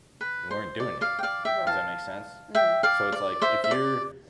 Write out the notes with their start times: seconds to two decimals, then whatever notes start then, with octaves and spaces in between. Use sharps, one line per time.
0.21 B4
0.51 C5
0.80 D5
1.01 D5 F5
1.19 G5
1.23 D5 F5
1.45 E5 G5
1.67 F5 A5
2.55 E5 G5
2.83 D5 F5
3.12 D5
3.42 C5 E5
3.64 E5
3.71 D5